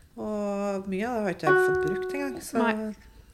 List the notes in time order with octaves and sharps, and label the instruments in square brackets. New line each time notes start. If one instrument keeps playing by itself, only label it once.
[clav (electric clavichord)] F#4